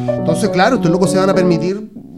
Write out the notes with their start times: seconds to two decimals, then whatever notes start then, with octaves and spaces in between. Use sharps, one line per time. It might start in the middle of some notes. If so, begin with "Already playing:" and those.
Already playing: B2
0.08 D5
0.18 F#3
0.28 D5
0.46 F#3 C#5
0.75 F#3
0.85 C5
1.04 D3 C#5
1.33 A3 C#5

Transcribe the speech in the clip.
entonces, claro, estos locos se van a permitir